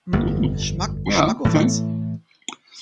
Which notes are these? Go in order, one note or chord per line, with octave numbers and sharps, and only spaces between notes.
G1 F2
A2 E3 A3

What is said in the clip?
Mm, Mm. Schmack, Ja, Schmackofatz.